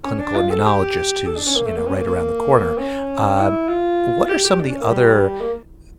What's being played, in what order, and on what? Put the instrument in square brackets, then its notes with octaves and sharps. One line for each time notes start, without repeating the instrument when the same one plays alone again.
[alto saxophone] C#4
D4
F4
A4
G4
A4
D4
C#4
A#3
A3
A#3
C#4
A#3
A#3
C#4
E4
F4
F4
G4
G4
D4
C#4
A#3
G3
A#3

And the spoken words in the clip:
clinical immunologist who's you know right around the corner. Um, what are some of the other